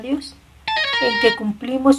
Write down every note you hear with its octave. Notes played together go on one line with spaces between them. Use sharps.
A5
D#5
C#5
A#4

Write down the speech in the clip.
Dios, en que cumplimos